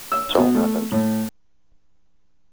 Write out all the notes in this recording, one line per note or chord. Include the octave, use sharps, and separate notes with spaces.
E6
B2
A3
A2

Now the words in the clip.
It's all happened.